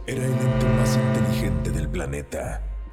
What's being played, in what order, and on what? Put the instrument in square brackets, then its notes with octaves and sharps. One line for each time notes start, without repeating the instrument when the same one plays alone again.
[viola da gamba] A2 C3